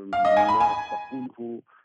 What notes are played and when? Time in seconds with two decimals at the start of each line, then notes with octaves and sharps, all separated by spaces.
0.13 F5
0.25 D#5
0.37 G#5
0.48 B5
0.60 G#5